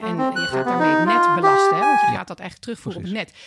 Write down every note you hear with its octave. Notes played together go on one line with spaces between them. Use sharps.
A3
C4
F#6
C3
B3
D#4
F4
G4
G#5